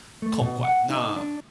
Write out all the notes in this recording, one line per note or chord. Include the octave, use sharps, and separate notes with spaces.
A3
B2
F#5
D#4
D4